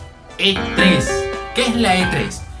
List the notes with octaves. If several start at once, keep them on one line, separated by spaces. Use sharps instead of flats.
C#2 A#3
G#3 C4 C5 C6 G#6 A6
G4 C#5
D2 G#5 G6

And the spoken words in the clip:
E3. ¿Qué es la E3?